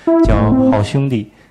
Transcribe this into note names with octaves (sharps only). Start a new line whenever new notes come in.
E4
F#1
A2
C4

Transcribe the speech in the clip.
叫好兄弟、